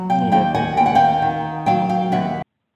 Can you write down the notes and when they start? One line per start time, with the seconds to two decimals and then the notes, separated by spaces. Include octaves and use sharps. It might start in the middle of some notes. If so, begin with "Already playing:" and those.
Already playing: F#3
0.10 F5 G5
0.32 D#2 F5 G5
0.55 F#5 G#5
0.77 D#2 G5
0.86 F#5
0.95 F5 G5
1.22 D#3
1.66 F#3 F5 G5
1.89 F5 G5
2.12 D#2 E5 F#5